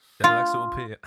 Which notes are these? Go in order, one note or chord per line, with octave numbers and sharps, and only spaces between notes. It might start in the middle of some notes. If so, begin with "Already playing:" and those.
F4